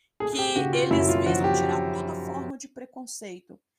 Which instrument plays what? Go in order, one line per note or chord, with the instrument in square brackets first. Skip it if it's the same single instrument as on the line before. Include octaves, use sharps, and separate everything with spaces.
[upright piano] A3 [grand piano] G#4
[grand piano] G4
[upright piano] C#3 [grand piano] F#4
[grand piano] F4
[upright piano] F#2 [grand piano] E4
[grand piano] F4
[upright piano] F3 [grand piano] F#4
[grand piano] G4